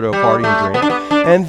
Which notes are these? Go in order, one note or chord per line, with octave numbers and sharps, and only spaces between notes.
G3
A3
B3
D4
B3
D4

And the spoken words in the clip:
to a party and drink. And